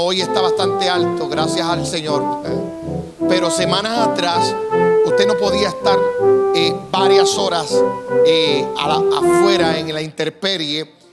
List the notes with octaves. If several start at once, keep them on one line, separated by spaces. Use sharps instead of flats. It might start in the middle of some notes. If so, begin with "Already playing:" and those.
B2 A3 C4 A4
A2 G3 B3 G4
A2 F3 B3 F4
F2 D3 G3 B3 E4
E2 D3 A3 C4
C3 G3 B3 D4
F2 C3 E3 G3 C4 E4
E2 D3 F3 B3
G2 E3 B3 E4
F2 D3 G3
C3 G3 C4 D4
A2 G3 C4 A4
C3 F3 C4 A4
B2 B3 B4
E2 B2 A3 C4 C5
F2 C3 G3 B4
A2 G3 C4 G4
F2 C3 G3 C4
C3 G3 C4 G4
G2 E3 B3 A4
B2 G3 C4 B4
C3 G3 B3 B4
C3 G3 C4 A4
F2 E3 G3 B3 G4
F2 E3 B3 F4
F2 C3 E3 G3 E4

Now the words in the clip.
hoy está bastante alto, gracias al Señor. Pero semanas atrás usted no podía estar varias horas afuera en la intemperie